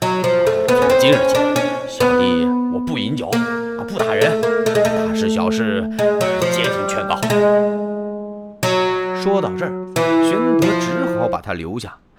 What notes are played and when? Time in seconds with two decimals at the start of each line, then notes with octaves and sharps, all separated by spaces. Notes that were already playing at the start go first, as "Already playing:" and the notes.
0.02 F#3
0.24 F3
0.47 A3
0.68 B3
0.82 C#4
0.90 C4
1.12 C#4
1.35 D4
1.56 C#4
2.00 B3
3.33 A#3
3.99 A3
4.22 A3
4.43 A#3
4.66 A3
4.75 G#3
4.85 A3
5.99 G#3
6.21 F#3
6.42 F3
6.64 G3
7.23 A3
7.30 G#3
8.63 F#3
9.96 E3
10.62 F3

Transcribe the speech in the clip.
啊，从今日起，小弟我不饮酒，啊，不打人，大事小事，呃，皆听劝告。说到这儿，玄德只好把他留下，